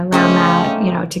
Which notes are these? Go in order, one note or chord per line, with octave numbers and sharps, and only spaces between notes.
C#3 A3 A#3 C4 C#4 D#4